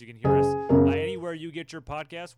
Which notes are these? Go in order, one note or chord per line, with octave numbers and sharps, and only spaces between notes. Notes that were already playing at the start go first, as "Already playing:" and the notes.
F#1 G#4
F#2 C#3 A#4